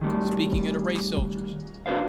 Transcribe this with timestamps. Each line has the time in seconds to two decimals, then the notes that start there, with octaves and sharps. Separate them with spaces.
0.01 D#3 G3 A3
1.86 D4 F#4 G4 B4 C5 F5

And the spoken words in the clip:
Speaking of the race soldiers.